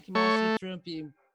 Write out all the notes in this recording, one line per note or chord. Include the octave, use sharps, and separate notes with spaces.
A3 C#5